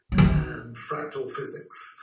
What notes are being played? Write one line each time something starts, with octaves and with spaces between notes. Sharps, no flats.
F#3
D#3
D#4